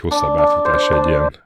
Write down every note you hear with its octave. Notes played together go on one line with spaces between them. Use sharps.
D4
D4
C5
D4